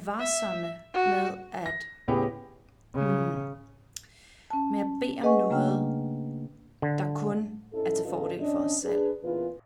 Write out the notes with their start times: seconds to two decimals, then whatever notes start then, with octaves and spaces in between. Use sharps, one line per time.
0.19 E5
0.93 F#4
1.66 A#6
2.08 A2 C#3 B3 G4 G#4
2.95 C#3
4.50 C#4 A5
5.22 G#4 B4 D#5 F#5 G#5 C#6
5.50 C#3 A3 A#3 D4 G5 F6
6.82 D3
7.73 C#4 D#4 E4 A4
8.05 D3 C#4 F4 A4 B4 D#5
8.39 C#4 D4 D#5
8.83 D4 G#4 B4
9.23 E2 A#2 C#3 F4 B4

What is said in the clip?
varsomme med at, mm, med at bede om noget, der kun er til fordel for os selv.